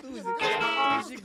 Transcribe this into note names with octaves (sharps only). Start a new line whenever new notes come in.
A#4
D#3 C4 G#4 A4 B4 C5
A3 E4
C#4
G#2